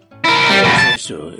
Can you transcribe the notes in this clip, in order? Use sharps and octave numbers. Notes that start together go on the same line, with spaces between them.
E4 A#4
G3
F2 B2
A5